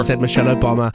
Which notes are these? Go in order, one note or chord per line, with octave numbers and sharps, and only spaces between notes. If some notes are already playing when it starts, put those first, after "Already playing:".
Already playing: C3 F3 A#3 F4
G3 A#3 E4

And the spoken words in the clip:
said Michelle Obama.